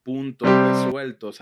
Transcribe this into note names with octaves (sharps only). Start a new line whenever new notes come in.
C3 G3 C4 G4